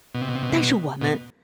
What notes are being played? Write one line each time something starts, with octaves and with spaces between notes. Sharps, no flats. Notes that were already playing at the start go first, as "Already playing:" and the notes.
B2
C3
B2
C3
B2
C3
B2
B2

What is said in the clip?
但是我们